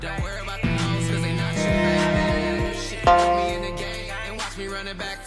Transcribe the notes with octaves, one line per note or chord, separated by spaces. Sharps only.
A#2 E3 F3 A#3
G3 D#4 F4 A#4 E5
F3